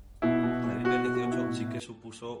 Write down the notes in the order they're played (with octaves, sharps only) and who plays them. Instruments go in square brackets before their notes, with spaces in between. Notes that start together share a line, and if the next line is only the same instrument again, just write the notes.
[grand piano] B2 E4
B2
B2
B2 F#4
B2
F#4
B2
E4
A2